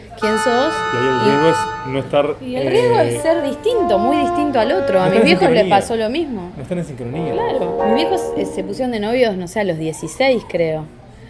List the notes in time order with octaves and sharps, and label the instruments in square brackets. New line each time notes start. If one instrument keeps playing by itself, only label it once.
[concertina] A4 D#6 F#6
[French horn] D4
F4
C#4
[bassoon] D#2
[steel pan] C#5 G5 A#5
D4 D#4